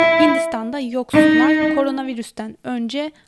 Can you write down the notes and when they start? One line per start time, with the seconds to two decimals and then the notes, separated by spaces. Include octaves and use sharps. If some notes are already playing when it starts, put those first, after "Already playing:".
Already playing: E4
1.14 D#4